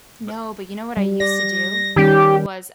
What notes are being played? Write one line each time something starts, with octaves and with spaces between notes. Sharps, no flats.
G3
D5 A#6
D#3 G3 C#4 G4